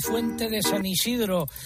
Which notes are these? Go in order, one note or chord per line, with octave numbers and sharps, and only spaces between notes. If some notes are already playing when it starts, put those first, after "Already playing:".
A#3 D#4 G4 A#4
A#3 D#4 G4 A#4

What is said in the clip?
fuente de San Isidro.